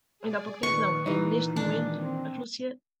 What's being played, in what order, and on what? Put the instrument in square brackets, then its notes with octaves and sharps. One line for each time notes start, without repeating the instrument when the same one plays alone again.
[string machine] G#4 D5
[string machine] A#2 D#3 [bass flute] B4 [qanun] C#6
[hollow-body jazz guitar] E3 D#4
[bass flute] G#3 [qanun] D4
[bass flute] C4